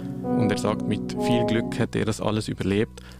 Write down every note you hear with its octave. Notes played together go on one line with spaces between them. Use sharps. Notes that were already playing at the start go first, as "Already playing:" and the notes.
Already playing: E2 C#3 F#3
E2 B3
C#3 F#3
E2 G#3
C#3 F#3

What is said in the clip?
und er sagt, mit viel Glück hätte er das alles überlebt.